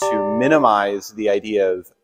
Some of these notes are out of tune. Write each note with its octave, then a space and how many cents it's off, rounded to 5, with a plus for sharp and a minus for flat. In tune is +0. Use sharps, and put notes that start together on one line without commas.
G4 +0 D5 +0 A#5 -45